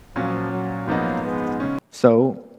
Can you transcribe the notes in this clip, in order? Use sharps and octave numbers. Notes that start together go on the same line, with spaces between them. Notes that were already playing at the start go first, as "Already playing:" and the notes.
A#2 F3 F#3 C#4
F#3
G#2 F3 F#3 A#3 B3 D#4
G#3 B3
C#3 G#3 C#4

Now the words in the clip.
So,